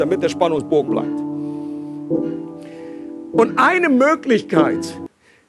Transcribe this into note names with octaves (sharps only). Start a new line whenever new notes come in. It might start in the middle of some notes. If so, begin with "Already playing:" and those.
Already playing: F#2 D3 G3
D3 A3 E4
E3 B3 D4 G4
E3 G3 B3 D4
F#2 E3 B3 E4 G4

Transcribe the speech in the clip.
damit der Spannungsbogen bleibt. Und eine Möglichkeit,